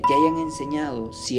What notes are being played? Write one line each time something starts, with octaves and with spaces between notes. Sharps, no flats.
B5